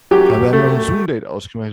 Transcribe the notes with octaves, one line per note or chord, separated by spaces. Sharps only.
F#3 G4
A3